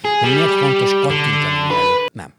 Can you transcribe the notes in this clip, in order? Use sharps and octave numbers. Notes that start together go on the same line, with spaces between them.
G#4
G3
D3
B4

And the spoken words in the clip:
hogy miért fontos kattintani mielőtt nem.